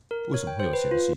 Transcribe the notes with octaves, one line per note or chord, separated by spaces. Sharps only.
A#4
C#5
G5
C5
B4
F4